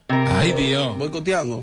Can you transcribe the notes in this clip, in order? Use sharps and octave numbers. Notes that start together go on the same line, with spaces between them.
C3 A#4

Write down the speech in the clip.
Ay, Dios. Voy coteando.